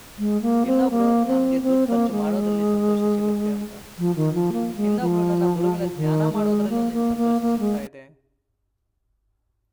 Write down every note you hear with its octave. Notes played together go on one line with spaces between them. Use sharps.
G#3
A#3
C4
A#3
C4
C4
A#3
G#3
F3
D#3
F3
A#3
G#3
F3
D#3
G#3
A#3
A#3
A#3
A#3
G#3